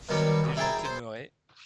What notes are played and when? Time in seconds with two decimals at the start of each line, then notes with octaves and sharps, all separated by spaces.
0.09 B2 D#3 F#3 G3 B3
0.57 E4 G#4 G5 A5 A#5
0.85 C5